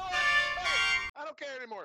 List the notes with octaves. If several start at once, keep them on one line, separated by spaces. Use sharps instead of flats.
F4 C#5 D5
G4 A#4 F5 C6 C#6